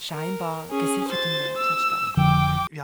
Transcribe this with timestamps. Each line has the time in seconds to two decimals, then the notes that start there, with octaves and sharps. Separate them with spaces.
0.14 A#4
0.71 C#4 G#4
1.09 C5 A6
1.57 E6
2.17 F1 D3 F3 G5 D6